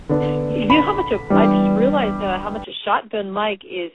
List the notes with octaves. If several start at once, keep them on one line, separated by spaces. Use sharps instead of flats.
D3 B3 D4
B5
E3 G3 B3 D4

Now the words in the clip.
you know how much a I just realized uh, how much a shotgun mic is